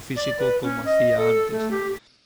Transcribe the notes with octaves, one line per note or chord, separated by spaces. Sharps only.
D5
B4
C#4
D#5
A4
A3
G4